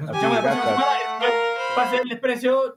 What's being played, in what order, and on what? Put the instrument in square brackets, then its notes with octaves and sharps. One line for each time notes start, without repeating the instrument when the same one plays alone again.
[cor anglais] G4 [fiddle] G#5
[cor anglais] A3 [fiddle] F#5
[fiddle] A#4 [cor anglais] F5
[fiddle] C5 B5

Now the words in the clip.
Nos escuchamos la próxima semana. Pase del desprecio.